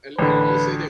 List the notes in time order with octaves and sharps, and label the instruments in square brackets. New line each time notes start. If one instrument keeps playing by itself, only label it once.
[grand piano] A1 D3 [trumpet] B4